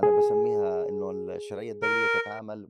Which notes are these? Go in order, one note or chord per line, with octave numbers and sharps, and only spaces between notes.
G#4
A#4